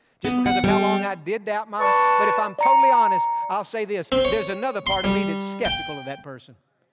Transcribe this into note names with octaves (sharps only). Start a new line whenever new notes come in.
B3
F#5
G3
B4 D5 A5 C#6
D5 A#5 C#7
C4
C#5
C6
G3
G5